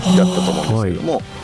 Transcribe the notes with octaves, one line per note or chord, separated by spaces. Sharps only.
F#3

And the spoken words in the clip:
だったと思うんですけども、